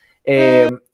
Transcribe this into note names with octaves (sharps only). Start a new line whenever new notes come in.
D#4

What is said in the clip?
eh,